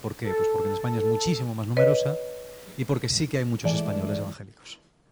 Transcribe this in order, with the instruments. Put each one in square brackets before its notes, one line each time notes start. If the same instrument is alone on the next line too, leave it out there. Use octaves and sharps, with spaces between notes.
[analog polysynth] A4
[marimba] B4 C#5 D#5
[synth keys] E3 G#3 A3 D5